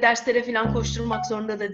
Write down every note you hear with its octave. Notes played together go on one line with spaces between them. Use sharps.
C#2
F#5